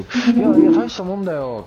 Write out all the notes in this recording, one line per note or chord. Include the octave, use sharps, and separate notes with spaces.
B3
A#3
B3
D#4
E4